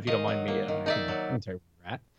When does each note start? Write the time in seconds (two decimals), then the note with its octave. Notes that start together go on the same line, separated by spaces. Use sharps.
0.07 D#3 D#5 F5
0.28 F#3
0.48 A#3
0.68 D#3
0.86 D#4 D5 E5
1.08 F#3